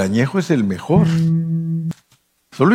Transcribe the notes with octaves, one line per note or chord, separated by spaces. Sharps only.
E3